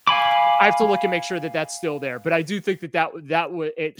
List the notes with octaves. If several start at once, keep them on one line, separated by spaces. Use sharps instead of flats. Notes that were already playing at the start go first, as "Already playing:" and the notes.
F5 G#5 B5 D6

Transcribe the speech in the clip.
I have to look and make sure that that's still there, but I do think that that that would it.